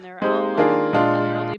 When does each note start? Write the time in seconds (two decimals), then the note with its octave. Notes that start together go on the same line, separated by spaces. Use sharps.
0.22 G#3 C4 D#4 G4 C5
0.57 D#3 A#3 D4 F4 G#4
0.93 A#2 G#3 D4 F4